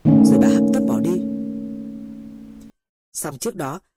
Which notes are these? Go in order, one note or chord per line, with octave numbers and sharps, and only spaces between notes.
D#3 A3 A#3 C#4